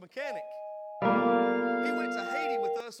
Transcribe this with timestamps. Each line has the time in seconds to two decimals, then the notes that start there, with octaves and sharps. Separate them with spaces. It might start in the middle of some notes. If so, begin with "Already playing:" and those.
0.20 D#5 G#5
1.02 G3 A#3 B3 F4 A4 F5
2.22 A#4 G5